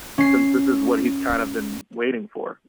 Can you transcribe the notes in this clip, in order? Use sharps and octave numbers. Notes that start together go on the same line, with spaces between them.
C#4 C7